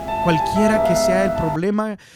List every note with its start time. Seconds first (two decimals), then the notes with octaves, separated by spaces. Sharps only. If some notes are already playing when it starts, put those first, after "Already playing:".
Already playing: E2 C3 G#3 F4 E5 G#5
0.08 A5
0.24 A5
0.40 G#5
0.56 E5
0.71 G#2 G#3 B3 E5
0.84 F5
0.96 E5
1.36 A5